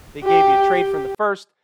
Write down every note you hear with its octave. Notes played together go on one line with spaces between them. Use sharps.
G4